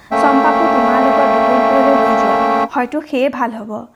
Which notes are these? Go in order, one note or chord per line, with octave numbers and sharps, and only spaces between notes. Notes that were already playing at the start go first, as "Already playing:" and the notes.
A3 A#3 C#4 E5 G5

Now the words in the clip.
চম্পাকো তোমাৰ লগত বকুলপুৰলৈ লৈ যোৱা। হয়তো সেয়ে ভাল হ'ব।